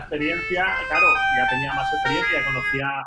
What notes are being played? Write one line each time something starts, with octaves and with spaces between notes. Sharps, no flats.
A4
C5
D#6
G5
A5
G5
A#4
G#4